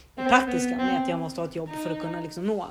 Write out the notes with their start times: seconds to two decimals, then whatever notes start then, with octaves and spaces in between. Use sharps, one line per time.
0.18 C4
0.47 B3
0.79 C4
1.68 D#4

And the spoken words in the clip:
praktiska med att jag måste ha ett jobb för att kunna liksom nå.